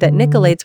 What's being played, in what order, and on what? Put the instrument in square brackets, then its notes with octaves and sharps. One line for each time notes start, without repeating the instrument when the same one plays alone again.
[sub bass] D3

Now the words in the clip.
that Nicolaides